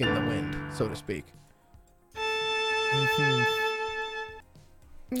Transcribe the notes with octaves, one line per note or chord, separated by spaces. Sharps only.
G1 D2 D3 E3 A6 F7
A4 A5